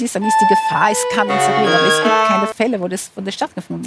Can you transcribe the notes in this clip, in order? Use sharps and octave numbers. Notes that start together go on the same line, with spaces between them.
A5
B4
C#3 F#4
D#3 G#6
A3 A4